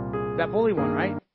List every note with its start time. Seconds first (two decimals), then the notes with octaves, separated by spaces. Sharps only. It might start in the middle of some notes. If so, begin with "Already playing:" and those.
Already playing: C2 A#2 G3 C4
0.13 G#4
0.77 G2 D#3 A#3 G#4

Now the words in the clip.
that bully one, right?